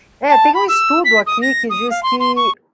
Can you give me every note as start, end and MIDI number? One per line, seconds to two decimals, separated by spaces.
0.29 0.52 81
0.54 0.64 83
0.69 0.99 88
1.05 1.19 95
1.26 1.38 87
1.42 1.63 94
1.70 1.87 87
1.90 2.03 77
2.03 2.15 84
2.20 2.32 84
2.36 2.50 85